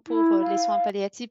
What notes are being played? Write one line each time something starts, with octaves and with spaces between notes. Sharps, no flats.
E4
F5